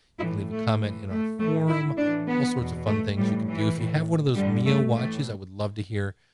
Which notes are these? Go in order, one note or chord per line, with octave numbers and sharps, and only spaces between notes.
A2 E3 E4
A3
A2 E3
A3
A2 E3 A3
E4
A2 D4
E3
B3
E2 B2
A3
A2 E3 G3
E3
A2 E3
G2 D3 G3
A3
A2 E3 A3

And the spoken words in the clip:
You can leave a comment in our forum. All sorts of fun things you can do. If you have one of those Mio watches, I would love to hear